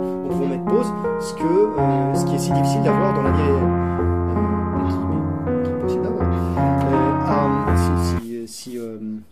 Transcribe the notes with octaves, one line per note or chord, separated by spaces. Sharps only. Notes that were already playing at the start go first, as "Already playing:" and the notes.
Already playing: F#3 C#4
F3
G#3
A#4
D#4
C#3
F3
C#3
G#3
F2
F3
F2
G#3
F#2
D#3
B3
F#3
F2
C#3
D#4
G#3
F2